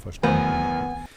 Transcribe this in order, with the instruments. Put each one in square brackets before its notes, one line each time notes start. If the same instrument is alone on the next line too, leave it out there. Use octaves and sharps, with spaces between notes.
[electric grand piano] E2 F#3 A#4 [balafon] D#3 A3 C5 [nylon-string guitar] B3 [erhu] G#5